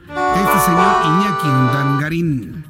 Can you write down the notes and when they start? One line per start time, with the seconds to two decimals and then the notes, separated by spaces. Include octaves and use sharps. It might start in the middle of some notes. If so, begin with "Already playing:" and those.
0.09 D4
0.16 F#4
0.31 A3
0.46 B4 D5
0.53 F#4
0.76 A3 G4 B4
0.99 A3
1.22 A3
1.44 D4
1.67 A3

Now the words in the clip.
este señor Iñaki Undangarín.